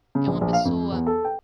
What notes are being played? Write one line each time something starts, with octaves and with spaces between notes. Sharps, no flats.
C#3
A#1
A#1
F5
F2
E2
A4
G5